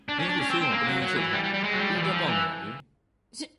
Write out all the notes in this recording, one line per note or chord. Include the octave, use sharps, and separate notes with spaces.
D4
C#4
D4
C#4
C4
C4
A#3
F#3
F#3
E3
G3
G3
G3
G#3
F#3
G3
F3
E3
F3
E3